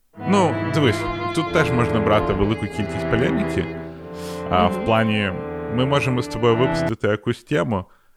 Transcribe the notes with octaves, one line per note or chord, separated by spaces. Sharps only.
G#2 E3 B3
E4
F4
E2 D3
F4
G#4
E2 C3 E3
G#4
F2 D3 C4
E2 D3
D4
E2 C3 E3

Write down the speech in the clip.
Ну, дивись, тут теж можна брати велику кількість полеміки, а угу. в плані ми можемо з тобою випустити якусь тему,